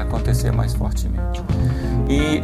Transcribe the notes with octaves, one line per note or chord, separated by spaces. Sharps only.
D#3
B2
B2
A#2
G#2
F#2
F#2
G#2
B2
C#3
C#3
B2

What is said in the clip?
acontecer mais fortemente. E